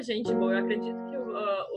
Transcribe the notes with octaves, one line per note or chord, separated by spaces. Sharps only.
F#3 A#3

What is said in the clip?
gente boa. Eu acredito que o, uh,